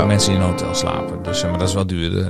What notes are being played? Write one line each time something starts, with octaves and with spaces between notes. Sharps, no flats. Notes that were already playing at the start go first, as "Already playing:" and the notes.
Already playing: D#2 C4
D3 F3 G#3
D#2
D3 F3 G#3
C3 D4
D#4
D#3 G3 B3 D4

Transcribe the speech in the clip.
ook mensen die in een hotel slapen. Dus, maar dat is wel duurder.